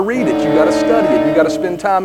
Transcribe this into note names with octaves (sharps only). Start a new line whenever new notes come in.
A2 D3 D#4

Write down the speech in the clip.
read it. You got to study it. You got to spend time